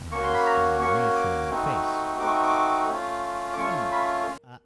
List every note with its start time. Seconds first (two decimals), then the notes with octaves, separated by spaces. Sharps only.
0.12 A#3 C#4 F#4 C#6
0.23 C6
0.34 B5
0.46 A#5
0.81 A#3 C#4 F#4 C#6
1.15 D6
1.50 A3 C4 D#4 F#4
2.19 A3 C4 D#4 F#4 D6
2.43 D6
2.89 A3 C#4 F4
3.53 D6
3.57 A3 C#4 F4 C#6
3.92 B5